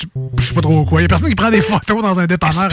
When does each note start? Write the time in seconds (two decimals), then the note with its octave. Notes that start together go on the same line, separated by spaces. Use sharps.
0.15 C3
0.33 B2
0.50 B2
0.59 G2
0.67 A2
0.83 F2
1.54 A4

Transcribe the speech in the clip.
je, sais pas trop quoi. Il y a personne qui prend des photos dans un dépanneur.